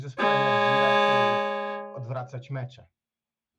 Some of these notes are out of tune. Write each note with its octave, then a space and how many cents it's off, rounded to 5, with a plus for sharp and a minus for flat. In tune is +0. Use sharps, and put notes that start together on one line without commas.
G#3 -15 C#5 +0